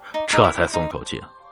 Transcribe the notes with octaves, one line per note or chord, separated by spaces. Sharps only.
D#4
D#4
E4
D#4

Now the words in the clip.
这才松口气，